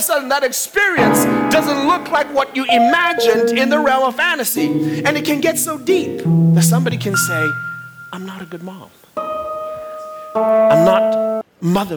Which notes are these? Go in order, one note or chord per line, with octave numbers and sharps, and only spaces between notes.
C2 D3 G#3 A3 B3 G#4
F5
G#6
A#4
A#3
A#2 D3 D#3 B3
G2 C3 F3 A#3
E3
B2
F6
D#5
A3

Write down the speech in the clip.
sudden, that experience doesn't look like what you imagined in the realm of fantasy. And it can get so deep that somebody can say, I'm not a good mom. I'm not mother